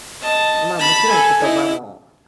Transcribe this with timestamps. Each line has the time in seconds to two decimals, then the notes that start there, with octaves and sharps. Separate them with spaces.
0.21 D#5 A5
0.77 A5 B5
1.09 A4 G#5
1.41 D#4 E4